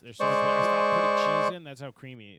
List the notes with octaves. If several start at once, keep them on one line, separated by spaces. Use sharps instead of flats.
G#3 C5 D5 C#6